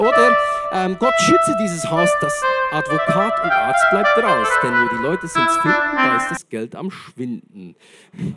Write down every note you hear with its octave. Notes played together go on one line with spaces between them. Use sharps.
E5
D5
E5
D5
C5
D5
E5
D5
E5
F5
G5
F5
E5
D5
C5
A4
B4
B4
E4
D4
C4